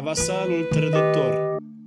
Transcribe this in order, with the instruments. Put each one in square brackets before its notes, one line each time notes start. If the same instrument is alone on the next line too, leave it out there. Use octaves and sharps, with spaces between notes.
[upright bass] E3 F4 [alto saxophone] B4
[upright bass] D#3
[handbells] G4 D#5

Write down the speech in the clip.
vasalul trădător,